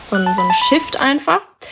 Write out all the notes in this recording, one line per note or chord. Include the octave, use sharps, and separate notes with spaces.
F#6
A5
B5
A5
B5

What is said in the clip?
so ein, so ein Shift einfach.